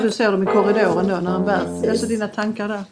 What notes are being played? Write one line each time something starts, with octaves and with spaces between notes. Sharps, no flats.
G3 A3 B3 G#4
F2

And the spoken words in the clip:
du ser dem i korridoren då när han bär, Precis. alltså dina tankar där.